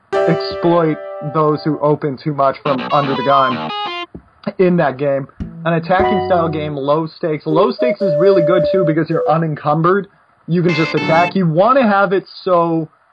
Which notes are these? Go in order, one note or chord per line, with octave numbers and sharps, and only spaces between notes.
G4 D5 E5
F2
B1
C#5
D#2
B4
C6
D#2
G#4
F4
E3
F#2 F#4 D#5 B5
G4
D#5
D5
B4
D4 C5
A#2 D3 F#3 A4